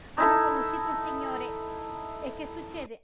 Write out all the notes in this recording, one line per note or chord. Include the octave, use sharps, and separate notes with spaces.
D#4 E4 A4